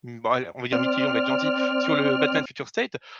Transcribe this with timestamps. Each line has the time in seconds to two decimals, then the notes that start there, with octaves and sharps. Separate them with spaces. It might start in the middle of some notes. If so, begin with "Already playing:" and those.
0.72 C4 D5 F6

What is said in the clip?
allez, on va dire mitigé, on va être gentil, sur le Batman Future State.